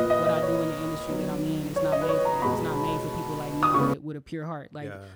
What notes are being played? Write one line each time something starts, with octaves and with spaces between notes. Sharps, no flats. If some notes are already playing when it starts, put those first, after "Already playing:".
Already playing: A#2 F3 A#3 B4 D#5
D#5
D#5
D#5
C#5
D#3 F#3 B3
C#5
D#5
B4
C#5
A#5
B2 G#3 B3 B5
D#6
C#3 G#3 B3 C#6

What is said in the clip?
what i do in the industry that i'm in it's not made for that it's not made for people like me with a with a pure heart like Yeah.